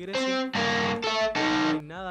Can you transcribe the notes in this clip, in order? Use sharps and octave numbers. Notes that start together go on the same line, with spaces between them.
C4
G2 A#3
A4 E5
D#4 A4